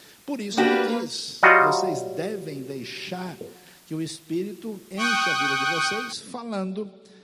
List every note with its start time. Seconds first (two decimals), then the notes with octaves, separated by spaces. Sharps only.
0.57 A#3 D4 F#4 G4 B4
1.43 F#3 G3 F4 F#4 D#5
4.97 G5 C#6 D#6 F#6